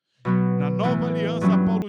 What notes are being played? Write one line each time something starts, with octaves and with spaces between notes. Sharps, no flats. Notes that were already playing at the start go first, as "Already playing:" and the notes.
B2 F#3 B3
A2 E3 B3
G2 F#3 C#4 E4